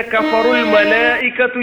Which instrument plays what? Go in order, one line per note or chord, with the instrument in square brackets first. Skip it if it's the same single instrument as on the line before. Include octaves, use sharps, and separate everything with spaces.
[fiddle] D#4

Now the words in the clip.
كفروا الملائكة